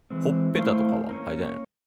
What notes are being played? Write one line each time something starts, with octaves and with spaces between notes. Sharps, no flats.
E3 G#3 C4
A3 E4 C5 F5
A#3 C4 C#4